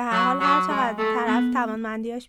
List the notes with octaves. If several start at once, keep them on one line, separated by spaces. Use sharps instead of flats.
F#3
F#3
G#3
A3
B3